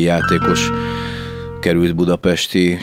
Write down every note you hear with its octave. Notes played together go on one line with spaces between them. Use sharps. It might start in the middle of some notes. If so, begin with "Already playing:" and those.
F1 E6 F#6 G6
A#3 A#4